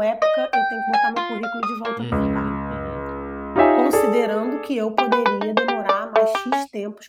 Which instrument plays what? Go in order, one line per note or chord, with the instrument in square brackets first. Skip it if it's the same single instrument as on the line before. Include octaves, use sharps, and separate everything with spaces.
[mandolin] D#5
G5
G#5
F4
F5
D#6
A#3
[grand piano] C#2
D#4 F4 G4 C#5 E5 G#5
G#4 A4 D5
[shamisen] G4
B4
B4
D#4
C5
G4
D5
A3
G4
C#4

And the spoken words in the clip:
época, eu tenho que botar meu currículo de volta no Uhum. mercado. Uhum. Considerando que eu poderia demorar mais X tempos